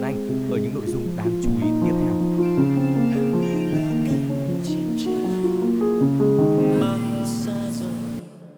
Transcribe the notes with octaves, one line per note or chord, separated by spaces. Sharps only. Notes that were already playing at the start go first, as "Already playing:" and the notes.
Already playing: G#3 C4
G#4
C3
G#3
G#3
F4
F3
F4
A#2
D#4
F3
D#4
F3
F4
C#3
C4
A#3
G#4
F3
D#4
D#3
A#3
C#3
C#4
F3
D#4
A#3
F#4
F#3
F4
A#3
G#4
C#3
G#3
D#3
C4
A#2